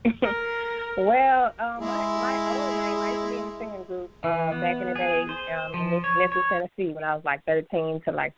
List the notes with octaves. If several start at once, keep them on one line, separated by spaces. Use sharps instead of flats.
A#4
G#3 E4 G#4
E3
B3
G#4
C5
F3
C#5
C#5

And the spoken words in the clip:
Well, um, my my old name, I used to be in a singing group uh, back in the day um, in Memphis, Tennessee, when I was like 13 to like